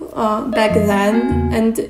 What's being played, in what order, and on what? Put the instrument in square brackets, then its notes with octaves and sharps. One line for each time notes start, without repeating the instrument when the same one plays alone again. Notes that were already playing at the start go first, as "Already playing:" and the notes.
[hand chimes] D#5 E5 C7
[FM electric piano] F#2 F3
[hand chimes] B3 [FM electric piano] A5
[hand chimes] B3 F#4 G#5
[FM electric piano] E2 C#3 A#3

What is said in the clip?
uh, back then. And